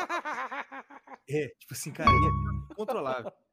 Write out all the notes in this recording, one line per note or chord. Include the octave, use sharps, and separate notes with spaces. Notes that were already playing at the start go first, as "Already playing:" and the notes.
C#2 G2 C#6